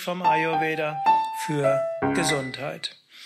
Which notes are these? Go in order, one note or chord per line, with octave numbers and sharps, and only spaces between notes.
A5
G5
A5
E5
C#2
B6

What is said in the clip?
vom Ayurveda für Gesundheit.